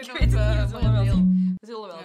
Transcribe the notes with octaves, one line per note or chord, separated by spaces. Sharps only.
A#1
A#1
F#3